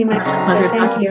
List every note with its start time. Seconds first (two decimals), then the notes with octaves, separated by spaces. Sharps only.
0.08 B1 A4
0.25 C#3 C4 D#4 F#4 A#5
0.57 C3 A#4
0.81 G3 A#3 C4 B4 G#5